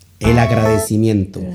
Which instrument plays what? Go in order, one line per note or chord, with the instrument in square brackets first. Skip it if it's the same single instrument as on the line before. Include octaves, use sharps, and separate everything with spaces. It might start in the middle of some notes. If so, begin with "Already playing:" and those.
[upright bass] D#2 [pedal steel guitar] E3 A3 F4
[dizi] E5 [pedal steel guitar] C#6
[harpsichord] A4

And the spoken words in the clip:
el agradecimiento.